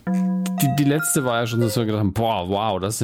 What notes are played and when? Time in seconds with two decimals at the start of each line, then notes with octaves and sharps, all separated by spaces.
0.07 F#3
0.58 F5
0.99 F6
1.61 C5